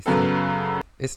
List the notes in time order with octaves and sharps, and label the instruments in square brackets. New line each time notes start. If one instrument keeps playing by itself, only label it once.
[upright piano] F#2 C#3 F#3 B3 A4